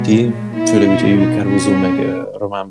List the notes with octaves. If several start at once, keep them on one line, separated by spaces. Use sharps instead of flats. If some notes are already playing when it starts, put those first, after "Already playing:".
Already playing: B2 G#3
A#2
E4
B2
D#4
B2 C#4